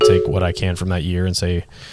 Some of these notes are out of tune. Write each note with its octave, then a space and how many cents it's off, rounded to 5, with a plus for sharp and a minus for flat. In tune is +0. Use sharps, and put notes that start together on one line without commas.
F#4 +0 A4 -45 C#5 -15